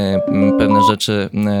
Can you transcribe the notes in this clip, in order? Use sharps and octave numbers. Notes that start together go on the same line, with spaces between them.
D5
C#4
C5
B5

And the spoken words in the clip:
pewne rzeczy